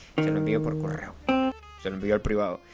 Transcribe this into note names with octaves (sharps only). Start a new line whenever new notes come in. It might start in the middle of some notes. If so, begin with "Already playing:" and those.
D#3
C4